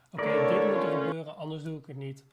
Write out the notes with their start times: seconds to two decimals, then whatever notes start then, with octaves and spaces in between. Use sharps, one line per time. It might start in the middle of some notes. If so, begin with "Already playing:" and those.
0.18 D3 A3 E4 A4 A#4 C#5 D5
0.72 A3 C#4 F4